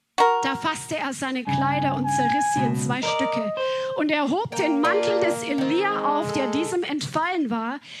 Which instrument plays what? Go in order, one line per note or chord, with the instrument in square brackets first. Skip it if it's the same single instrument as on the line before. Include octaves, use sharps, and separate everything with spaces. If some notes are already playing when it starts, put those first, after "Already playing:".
[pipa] F#4 A#4
[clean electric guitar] G2 C#3 [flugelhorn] G#5
[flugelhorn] G#5
[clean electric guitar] C#2 B2
[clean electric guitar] A#4 C5 D5 [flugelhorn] D#5
[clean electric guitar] C5
[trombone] A#3 [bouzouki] G5 A#5
[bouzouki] D4 F4 G4
D#3 C4
[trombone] G#3
[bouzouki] A4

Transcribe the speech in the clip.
Da fasste er seine Kleider und zerriss sie in zwei Stücke. Und er hob den Mantel des Elia auf, der diesem entfallen war,